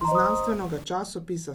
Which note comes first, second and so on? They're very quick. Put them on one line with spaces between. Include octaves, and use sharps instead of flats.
C6 A#5 D#5 C5 D#6